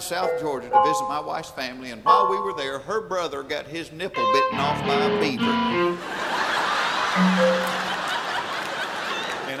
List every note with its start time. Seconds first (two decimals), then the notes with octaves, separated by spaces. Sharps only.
0.22 B4 E5 F#5
0.71 C5 G#5 C6
2.06 B4 D#5 A5 C6 C#6
4.16 C5
4.52 D2 A2
4.84 A2 G#3
5.39 A#3 B4
5.71 F3
7.16 F#3
7.37 C5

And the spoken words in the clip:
South Georgia to visit my wife's family, and while we were there, her brother got his nipple bitten off by a beaver. And